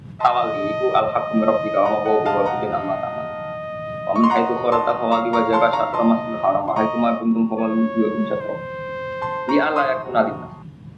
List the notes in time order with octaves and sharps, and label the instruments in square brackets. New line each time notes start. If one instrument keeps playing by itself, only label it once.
[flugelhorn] D#5 [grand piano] A5 C6
[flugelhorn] D#5
[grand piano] F#5 A#5
F#5
F5 A5
F#5 A#5
[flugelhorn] D#5
[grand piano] C#6
C6
F#5 A#5
A5 C6
[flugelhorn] F5 [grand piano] A#5 C#6
[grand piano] A#5 C#6
A5 C6
A#5 C#6
[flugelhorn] D#5 [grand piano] A5 C6
[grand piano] C6
[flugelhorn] D#5 [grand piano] A#5 C#6
[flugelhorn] C#5
C5
[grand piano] A5 C6
A#5 C#6
C6 D#6
[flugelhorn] F#4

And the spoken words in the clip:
tawali iku al min rabbika wa ma bil wafiqin amma ta'mal. Wa min haitsu kharajta fawali wajhaka syatra masjidil haram wa haitsu ma kuntum fawallu wujuhakum syatra. Li alla yakuna linnas.